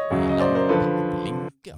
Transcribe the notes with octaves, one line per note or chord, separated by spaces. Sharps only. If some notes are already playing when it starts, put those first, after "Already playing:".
Already playing: C#5 D#5
F#2 C#3 F#3
D#5
C5 D5
A#4 C5
D3 F3 A4 B4